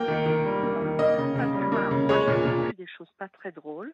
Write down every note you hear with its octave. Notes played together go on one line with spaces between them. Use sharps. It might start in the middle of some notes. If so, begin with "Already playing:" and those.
Already playing: A#3 G5
D#3
D#3
G3
A#3
D#3
A#3 D#5
C#3
C#3
G3
A#3
C#3
G#3 C#5
A#2
A#2